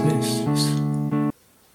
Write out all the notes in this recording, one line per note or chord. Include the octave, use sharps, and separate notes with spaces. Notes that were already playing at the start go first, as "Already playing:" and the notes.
Already playing: C2 B2 A3 E4 G#4
D2 D3 A3 D4
D3 A3 D4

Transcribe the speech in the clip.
this?